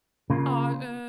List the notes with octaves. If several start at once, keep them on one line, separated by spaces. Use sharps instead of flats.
C#3 A#3 F4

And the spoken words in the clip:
Ja, eh,